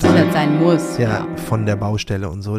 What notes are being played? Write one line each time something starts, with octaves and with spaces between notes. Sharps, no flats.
E3 F3 G3 C4 D#4 F#4